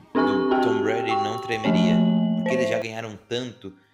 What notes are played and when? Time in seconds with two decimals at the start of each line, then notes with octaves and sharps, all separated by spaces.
0.15 C4 D4 G4 G#5 C#6
0.51 F#4 G4 G5 A5
1.09 G5 C#6
1.64 F3 A3 A#3 C#5 F#7
2.46 C5 E5